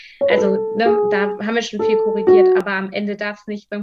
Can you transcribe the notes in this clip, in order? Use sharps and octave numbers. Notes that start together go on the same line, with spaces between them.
C#5
B4
A4
G#4
A4
F#4